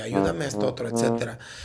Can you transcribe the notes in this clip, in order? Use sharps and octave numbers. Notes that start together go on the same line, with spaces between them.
G2
G#2
A#2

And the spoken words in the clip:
ayúdame esto otro, etcétera.